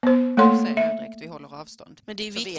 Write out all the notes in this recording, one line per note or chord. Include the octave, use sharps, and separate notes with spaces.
B3 C5
A3 A#3 A4 C#5 C6
E5